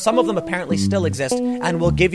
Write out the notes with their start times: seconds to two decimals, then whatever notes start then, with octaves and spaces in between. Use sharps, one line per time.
0.12 E4
0.71 G2
1.31 B3
1.85 D2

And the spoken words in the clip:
some of them apparently still exist and will give